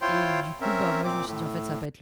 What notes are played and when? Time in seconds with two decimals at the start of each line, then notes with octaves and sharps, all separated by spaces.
0.02 E4 F4 C5 C#5 G5 C6
0.61 C4 C#4 A#4 E5
1.04 A#2 C4 D6
1.25 A2